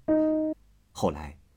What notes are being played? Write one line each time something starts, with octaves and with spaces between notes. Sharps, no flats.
D#4